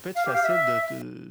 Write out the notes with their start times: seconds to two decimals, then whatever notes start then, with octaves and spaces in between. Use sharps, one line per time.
0.15 F5
0.25 G4
0.34 F5
0.43 E5